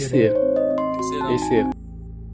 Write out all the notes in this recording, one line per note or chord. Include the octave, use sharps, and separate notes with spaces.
D#4 C5
C5
C#5
C4
D#5
C4
C6
F#4 C6
A5
D#4
G#5
C4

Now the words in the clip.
Terceiro. Terceirão. Terceiro.